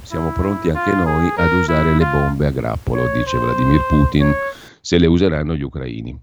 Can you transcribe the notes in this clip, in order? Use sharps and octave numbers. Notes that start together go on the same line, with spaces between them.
E4
F4
G#4
A#4
E4
F4
C#5
C5
C#5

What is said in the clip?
Siamo pronti anche noi ad usare le bombe a grappolo, dice Vladimir Putin, se le useranno gli ucraini.